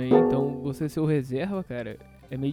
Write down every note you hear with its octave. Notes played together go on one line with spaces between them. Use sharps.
B3 F#4 G#4 A#4 F5 A5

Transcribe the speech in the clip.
aí, então você ser o reserva, cara, é meio